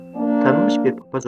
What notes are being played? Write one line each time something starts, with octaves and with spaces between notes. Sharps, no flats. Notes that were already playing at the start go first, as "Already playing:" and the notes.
A#3 D4